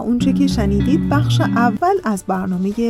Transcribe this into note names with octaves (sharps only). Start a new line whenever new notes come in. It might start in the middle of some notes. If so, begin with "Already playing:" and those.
B2 F#3 C#4
C#2
B2 F#3 C#4
A#2
G3 C#4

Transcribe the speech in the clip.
اونچه که شنیدید بخش اول از برنامه